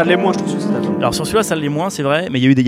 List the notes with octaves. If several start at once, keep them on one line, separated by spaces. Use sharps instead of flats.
G3 A#3
F3 G#3
D#3 G3
D3 F3
G#3
G3
F3
D#3 G3